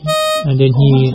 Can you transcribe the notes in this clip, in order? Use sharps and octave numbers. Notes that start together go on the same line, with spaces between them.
D#5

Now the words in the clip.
And then he